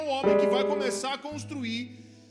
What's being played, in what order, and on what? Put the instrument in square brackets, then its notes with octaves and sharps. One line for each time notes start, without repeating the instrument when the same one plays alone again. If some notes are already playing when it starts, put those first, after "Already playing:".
[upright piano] G3 G#3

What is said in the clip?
o homem que vai começar a construir?